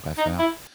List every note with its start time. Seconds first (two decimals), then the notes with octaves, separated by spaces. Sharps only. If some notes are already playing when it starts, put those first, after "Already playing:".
0.18 D#4
0.39 E4